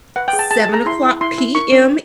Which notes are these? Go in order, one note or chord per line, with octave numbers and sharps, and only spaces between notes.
B4 F#5
G5
G#4
A5
G#4 A5
A5
G#4 A#5
E4 C6
E4
E4 C6
E4
A#4 C#6
C#4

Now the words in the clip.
7 o'clock p.m.